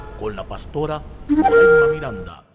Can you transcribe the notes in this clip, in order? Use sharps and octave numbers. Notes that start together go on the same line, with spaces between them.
D4
D#4
G5
A#4